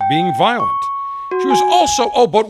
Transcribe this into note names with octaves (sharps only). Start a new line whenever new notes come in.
G5
C#6
F#4
G#5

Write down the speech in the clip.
being violent. She was also, oh, but